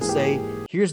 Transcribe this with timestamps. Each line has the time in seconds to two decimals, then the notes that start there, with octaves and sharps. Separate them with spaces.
0.01 G#2 E3 A#3 G#4
0.09 G4
0.16 G#4